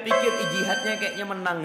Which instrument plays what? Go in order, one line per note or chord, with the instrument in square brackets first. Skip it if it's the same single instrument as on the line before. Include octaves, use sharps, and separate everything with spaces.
[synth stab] C5 C#5 E5 [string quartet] G6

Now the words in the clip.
pikir jihadnya kayaknya menang